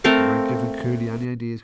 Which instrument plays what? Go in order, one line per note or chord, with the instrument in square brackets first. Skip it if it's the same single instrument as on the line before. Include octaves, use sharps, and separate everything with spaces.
[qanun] A3 C4 A#4 F5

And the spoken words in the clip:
They weren't giving Cooley any ideas.